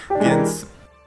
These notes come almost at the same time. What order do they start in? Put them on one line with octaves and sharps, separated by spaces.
G4 D4 G#3 E3 A#4